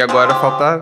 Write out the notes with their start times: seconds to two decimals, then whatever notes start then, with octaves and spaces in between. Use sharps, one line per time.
0.09 F3 G#3 C4 G#4
0.30 G4